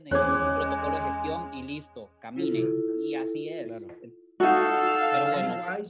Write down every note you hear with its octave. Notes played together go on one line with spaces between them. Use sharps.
E2 G#3 C#4 C5 C#5 D6 F#6 G#6
E4 F4 A4
D#4 F#4 A4 F5